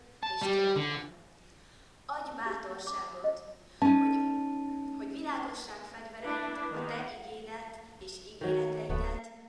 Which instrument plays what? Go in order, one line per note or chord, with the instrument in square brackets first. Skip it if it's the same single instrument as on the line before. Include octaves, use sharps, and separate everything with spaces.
[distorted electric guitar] A5
G3
D3
[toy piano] G4
D6
D#5
[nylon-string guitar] C#4 D#4 [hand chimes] A5
[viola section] D4 E4 B4
D#3 A#3 B3 D#4
[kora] D#3 F#3
[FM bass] D1 [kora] A3 B3 F#5